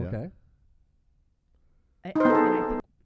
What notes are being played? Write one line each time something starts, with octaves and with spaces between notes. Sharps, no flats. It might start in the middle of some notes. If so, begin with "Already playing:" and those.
B3 D#4 G#4 A4 C5